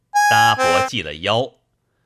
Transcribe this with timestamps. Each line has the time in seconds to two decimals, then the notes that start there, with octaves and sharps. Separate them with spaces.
0.15 G#5
0.58 C4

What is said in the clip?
搭脖系了腰。